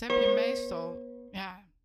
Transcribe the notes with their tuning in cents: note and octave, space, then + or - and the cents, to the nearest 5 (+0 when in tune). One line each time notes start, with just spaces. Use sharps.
B3 -30 C#5 -45